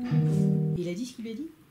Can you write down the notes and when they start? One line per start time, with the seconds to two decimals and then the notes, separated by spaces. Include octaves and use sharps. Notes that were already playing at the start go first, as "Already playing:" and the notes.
Already playing: B3
0.10 D#3
0.30 G3
0.47 G3